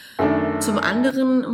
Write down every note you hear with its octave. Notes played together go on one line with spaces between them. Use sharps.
F#2 D#3 A3 D4